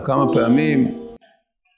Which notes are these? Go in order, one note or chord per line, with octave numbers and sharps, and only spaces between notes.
E4
G4
B3
A#3